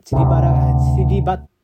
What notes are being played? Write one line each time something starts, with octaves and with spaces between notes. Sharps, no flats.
D2 C3